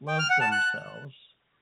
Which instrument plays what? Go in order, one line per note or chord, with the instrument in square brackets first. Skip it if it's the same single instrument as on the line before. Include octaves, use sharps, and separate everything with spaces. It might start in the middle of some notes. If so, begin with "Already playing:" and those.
[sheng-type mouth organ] G5
F6
F#5
A5
F#6